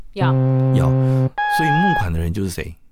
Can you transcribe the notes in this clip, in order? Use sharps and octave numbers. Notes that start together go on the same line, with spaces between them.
C3
G#5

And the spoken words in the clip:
要要，所以募款的人就是谁？